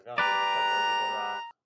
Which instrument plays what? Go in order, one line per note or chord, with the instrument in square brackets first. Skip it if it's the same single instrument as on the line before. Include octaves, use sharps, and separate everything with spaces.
[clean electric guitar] G4 B4 D5 [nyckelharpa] A#5